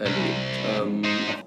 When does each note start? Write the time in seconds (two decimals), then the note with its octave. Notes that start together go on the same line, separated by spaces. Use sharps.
0.06 C2
1.05 D#4 C5